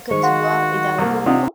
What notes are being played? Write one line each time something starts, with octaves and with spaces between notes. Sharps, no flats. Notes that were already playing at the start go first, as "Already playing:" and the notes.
D#3 G#3 C5 C#6
F#4 F5 F#5 C6
C2 A#3
C3 D4 D#4 F4 F#5 D#6